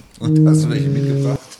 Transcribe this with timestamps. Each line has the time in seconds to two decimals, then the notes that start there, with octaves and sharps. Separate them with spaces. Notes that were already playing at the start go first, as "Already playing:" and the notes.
0.23 D#3
0.68 C#3